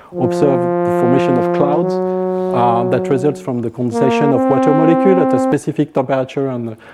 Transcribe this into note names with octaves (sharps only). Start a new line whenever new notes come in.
F3
F#3
A#3
C4